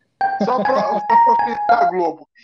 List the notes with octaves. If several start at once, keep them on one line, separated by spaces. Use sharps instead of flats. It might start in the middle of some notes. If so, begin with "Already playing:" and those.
G5
G#5
A#5
G#5
F5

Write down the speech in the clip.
Só para alfinetar a Globo.